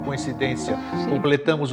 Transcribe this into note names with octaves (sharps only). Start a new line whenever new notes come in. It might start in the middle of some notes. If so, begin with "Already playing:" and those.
Already playing: G#1 D#2
D#3
D#2
C4
F3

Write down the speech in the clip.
coincidência, Sim. completamos